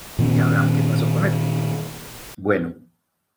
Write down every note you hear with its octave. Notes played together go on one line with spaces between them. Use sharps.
A#2 D#3 B3 C#4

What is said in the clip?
y Abraham, ¿qué pasó con él? Bueno,